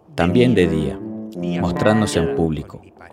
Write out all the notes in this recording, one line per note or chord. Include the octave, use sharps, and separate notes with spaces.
F2
G2
A2
F2
D3
C#2